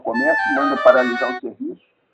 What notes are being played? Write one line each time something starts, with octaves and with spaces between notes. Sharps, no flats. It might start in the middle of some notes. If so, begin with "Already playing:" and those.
A5
G5
D#5
D5
F#4
F#4